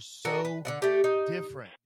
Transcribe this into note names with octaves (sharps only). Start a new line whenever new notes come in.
D4 F#4 A4 A#4
B4
D3 E4 F#5
A3 G4
D#4